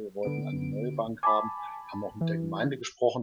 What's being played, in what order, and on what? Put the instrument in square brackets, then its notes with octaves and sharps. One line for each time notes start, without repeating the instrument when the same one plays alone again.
[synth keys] D3 B3 D7
[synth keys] G#5 A5 B5 [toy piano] D6
[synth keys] E3